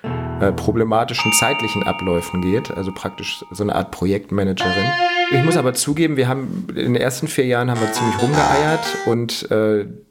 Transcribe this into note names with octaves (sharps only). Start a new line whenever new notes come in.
E2 B2 A3
G#5 A#5 D#6 C#7 D7 F7
F4
A2
B2
B3
D2
A#3
G4